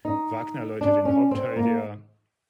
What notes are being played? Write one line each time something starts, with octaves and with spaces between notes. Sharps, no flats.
D#4
D4
C#4
C4
A#3